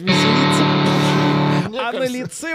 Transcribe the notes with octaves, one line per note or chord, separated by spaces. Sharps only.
D3 F#3